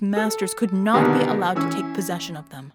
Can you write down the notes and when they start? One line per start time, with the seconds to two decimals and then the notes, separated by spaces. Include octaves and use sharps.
0.16 A4
0.94 B2 D3 D#3 G3 A#3 B3
1.55 E3 C#4 E6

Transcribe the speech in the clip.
masters could not be allowed to take possession of them.